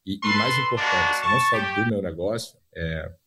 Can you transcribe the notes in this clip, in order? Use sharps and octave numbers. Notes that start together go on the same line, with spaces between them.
A4 B4 C6
G#3 A#3 D4 F#4
A5 C#6
G4